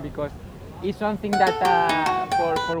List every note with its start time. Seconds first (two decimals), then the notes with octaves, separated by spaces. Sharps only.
1.33 F#5
1.47 A4
1.65 G4
1.89 D#4
2.06 F#4
2.32 G5
2.56 B4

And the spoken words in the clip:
because it's something that uh, for for